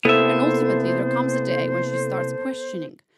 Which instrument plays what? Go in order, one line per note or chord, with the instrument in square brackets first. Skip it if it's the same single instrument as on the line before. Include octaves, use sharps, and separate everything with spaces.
[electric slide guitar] C3 A#3 E4 [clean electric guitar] B3 E5 [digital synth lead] A4 [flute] C5